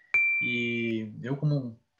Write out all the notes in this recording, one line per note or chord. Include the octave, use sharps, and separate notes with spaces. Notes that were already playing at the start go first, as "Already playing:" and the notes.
D7